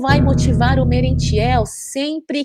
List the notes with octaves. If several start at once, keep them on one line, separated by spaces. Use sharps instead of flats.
E1 D#2 B2 F3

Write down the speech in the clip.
vai motivar o Merentiel sempre